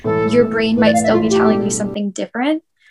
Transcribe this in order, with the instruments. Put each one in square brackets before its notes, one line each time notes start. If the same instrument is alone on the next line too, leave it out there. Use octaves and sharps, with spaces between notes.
[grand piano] A2 E3 A3 [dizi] A4
[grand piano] A2 E3 A3
[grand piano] A2 E3 A3 [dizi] B4
[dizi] D5
F5
E5
[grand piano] A2 E3 A3 [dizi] F4
[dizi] G4
[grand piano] B2 G3 D4 A4